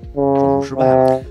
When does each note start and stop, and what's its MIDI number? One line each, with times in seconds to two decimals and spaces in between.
0.17 0.62 49
0.75 1.14 48